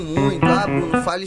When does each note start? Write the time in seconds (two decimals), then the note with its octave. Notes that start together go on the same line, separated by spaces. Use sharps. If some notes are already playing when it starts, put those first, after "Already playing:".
0.17 C#3
0.43 E3 B3
0.67 C#3
0.94 B3